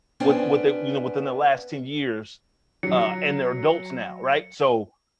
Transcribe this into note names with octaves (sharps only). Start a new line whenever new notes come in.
B3 C#4 D4 C5 G5
F#3 C#7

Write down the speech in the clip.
what what they you know within the last 10 years uh and they're adults now right so